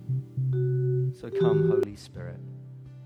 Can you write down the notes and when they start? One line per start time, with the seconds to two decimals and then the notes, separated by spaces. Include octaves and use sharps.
0.09 C3
0.37 C3
0.53 F#4
1.32 G4
1.41 E3 F#4
1.52 D#3
1.63 E3